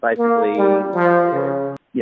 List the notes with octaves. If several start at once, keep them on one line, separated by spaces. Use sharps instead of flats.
A#3
G3
F3
C#3